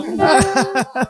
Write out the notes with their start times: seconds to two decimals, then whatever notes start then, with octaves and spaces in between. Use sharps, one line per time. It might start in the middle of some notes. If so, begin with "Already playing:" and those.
0.19 G4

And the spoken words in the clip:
puta?